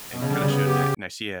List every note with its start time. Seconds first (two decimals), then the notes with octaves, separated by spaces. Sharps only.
0.11 B2
0.22 C#3
0.30 D3 G3
0.41 C#3
0.48 B3
0.66 G4